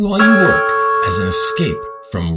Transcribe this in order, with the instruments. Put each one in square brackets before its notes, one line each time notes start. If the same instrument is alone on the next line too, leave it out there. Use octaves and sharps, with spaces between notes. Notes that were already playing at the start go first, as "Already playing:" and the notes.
[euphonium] A4 [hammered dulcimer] C#5 G5 [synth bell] E6 F6 G#6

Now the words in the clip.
while you work as an escape from